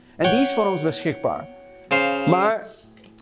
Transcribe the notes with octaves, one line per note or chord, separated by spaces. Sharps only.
C#5 F#5 G5
C#3 C5 F5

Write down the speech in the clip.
En die is voor ons beschikbaar. Maar